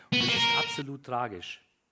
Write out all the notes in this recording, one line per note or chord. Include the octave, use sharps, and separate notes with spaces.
B3
F#4
A#3
A#4